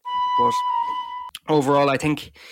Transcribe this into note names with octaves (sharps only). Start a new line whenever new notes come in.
B5
B5
B5
A#5
B5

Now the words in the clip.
But overall, I think